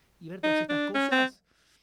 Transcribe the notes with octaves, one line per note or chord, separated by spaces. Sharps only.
D#4
D4
C#4
C4